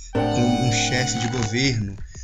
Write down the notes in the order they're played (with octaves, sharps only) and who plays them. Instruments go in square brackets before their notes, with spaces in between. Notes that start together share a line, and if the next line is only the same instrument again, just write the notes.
[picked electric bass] A2 C3 [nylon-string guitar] D4 [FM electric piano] A#4 C5 G5 [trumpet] F#5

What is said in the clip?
com um chefe de governo